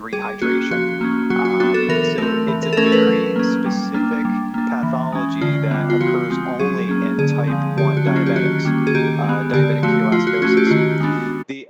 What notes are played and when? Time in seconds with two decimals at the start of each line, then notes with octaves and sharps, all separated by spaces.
0.13 G3 G#4
0.42 A#3 C#4 F#4
0.71 F3 F#4
1.01 A#3 C#4
1.30 F#3 F#4
1.45 F#4
1.60 D4 F#4
1.63 B3
1.74 A4
1.89 E3 A#4
2.18 A3 C4 A#4
2.48 E3
2.63 A#4
2.73 A4
2.77 A3 C#4 A#4
2.92 B4
3.07 F#3
3.36 A#3 C#4
3.66 G3
3.94 A#3 D4
4.25 G3
4.54 A#3 D4
4.83 E3
5.12 G#3 C#4
5.41 D3 F4
5.71 G3 B3
5.90 F4
6.01 F3 F#4
6.30 G#3 C4
6.59 F#3 G#4
6.89 A#3 C#4
7.18 D3 G#4
7.47 F3 G#3 C4
7.77 D3 G4
7.97 F#4
8.06 F#3 A#3 C#4
8.16 F4
8.26 G4
8.36 D#3 F#4
8.65 G3 A#3 C#4
8.87 G#4
8.95 D#3 G4
9.24 G#3 B3
9.53 D3 G4
9.83 F3 A3 F#4
10.12 F3 F4
10.27 F#4
10.42 A3 C#4 F#4
10.57 G4
10.67 F4
10.71 D#3 F#4
11.00 G#3 B3 D4